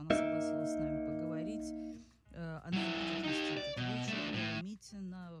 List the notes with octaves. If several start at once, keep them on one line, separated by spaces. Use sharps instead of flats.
A#3 D#4 E5
F#3 E4
D#4 G4
D5
B2
A3 D4
A2